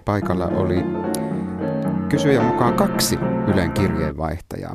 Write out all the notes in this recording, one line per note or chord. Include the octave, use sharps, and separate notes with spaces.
F#2 F4
D#3 A3 C#4 F4
F#2 F4
A4
D#3 A3 C#4 F#4
F#2
D#3 A3 C#4
F#2
D#3 A3 C#4
F#4
C#2 F4 A4
C3 F#3 A3 C4
C#2
C3 F#3 A3 C4
C#2
C3 F#3 A3 C4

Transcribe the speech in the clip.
paikalla oli kysyjän mukaan kaksi Ylen kirjeenvaihtajaa.